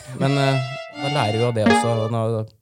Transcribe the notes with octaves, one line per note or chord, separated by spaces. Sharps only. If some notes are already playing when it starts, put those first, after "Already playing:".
E5 F5
D4 F5 F#5
A#3 G#4 D5